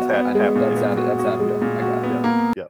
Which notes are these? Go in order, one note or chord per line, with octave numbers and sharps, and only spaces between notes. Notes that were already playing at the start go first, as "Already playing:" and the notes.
Already playing: B3 F#4
B3
G#3
A#2
B3
F#4
F#4
G#3
A#2
F#4
B3
A#3